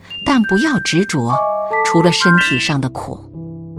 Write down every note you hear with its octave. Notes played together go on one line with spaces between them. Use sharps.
F7
G6
D#5 E5 G#5 C#6 D6
A4 A5 D6 B6
C6 F6 G6
A6 B6 E7 F7 G7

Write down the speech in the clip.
但不要执着。除了身体上的苦，